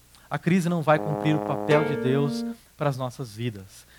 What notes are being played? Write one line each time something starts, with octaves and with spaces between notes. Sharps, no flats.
G#2
A#3 A4 D5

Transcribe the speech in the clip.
a crise não vai cumprir o papel de Deus para as nossas vidas.